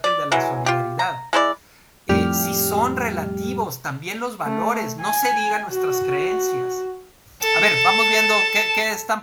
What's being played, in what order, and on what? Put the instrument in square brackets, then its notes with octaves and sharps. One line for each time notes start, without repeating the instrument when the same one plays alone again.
[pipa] D5
E3 F#3 G#3
F4 G4
A#5
G#3 E4 C5 D5
[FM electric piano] F2 A2 G3 G4 F6
[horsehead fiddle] A3
G#5
F#4
[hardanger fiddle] A4 A5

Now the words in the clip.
que el de la solidaridad. Eh, si son relativos también los valores, no se digan nuestras creencias. A ver, vamos viendo qué, están